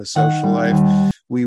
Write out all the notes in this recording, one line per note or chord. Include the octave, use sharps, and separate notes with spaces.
D#3 F#5
G3
D#2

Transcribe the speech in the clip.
a social life we